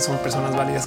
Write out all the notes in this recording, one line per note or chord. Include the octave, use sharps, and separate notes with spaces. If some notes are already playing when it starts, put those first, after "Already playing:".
Already playing: F3 C5 D#5
D5 F5
A#2
D#5 G5
F3
F5 G#5